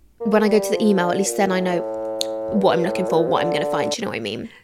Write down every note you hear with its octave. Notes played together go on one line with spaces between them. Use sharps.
A#3
G3
F3
D3
A#2
A2
G2
A2
A#2
C3
D3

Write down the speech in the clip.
when I go to the email, at least then I know what I'm looking for, what I'm going to find. Do you know what I mean?